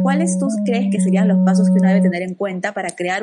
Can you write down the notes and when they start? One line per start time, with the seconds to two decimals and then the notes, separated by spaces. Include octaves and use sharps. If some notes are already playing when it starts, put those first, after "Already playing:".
Already playing: F#3
0.47 A3
0.56 G#3
0.65 G3
0.97 F#3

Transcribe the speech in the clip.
¿Cuáles tú crees que serían los pasos que una debe tener en cuenta para crear